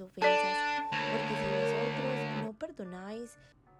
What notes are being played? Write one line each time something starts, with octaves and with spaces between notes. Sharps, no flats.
D4 A4 D5 A5
D2 A#3 A#4 C#5